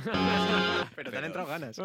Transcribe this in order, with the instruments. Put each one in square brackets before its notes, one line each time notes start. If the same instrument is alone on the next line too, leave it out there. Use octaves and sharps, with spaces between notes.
[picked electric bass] F#2 [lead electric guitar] F3 [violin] G#4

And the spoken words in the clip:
pero bueno, sí. Pero te han entrado ganas.